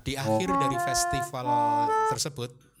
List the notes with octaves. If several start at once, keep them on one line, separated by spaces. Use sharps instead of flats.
A2
C#4
F4
D4
A4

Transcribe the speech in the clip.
di akhir dari festival tersebut